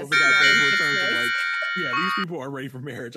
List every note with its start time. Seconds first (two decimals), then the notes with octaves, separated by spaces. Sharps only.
0.12 F6 G6 A6 A#6 C#7 D7
0.41 F#6 A#6 C7 D7 F#7
1.93 C#6 D#6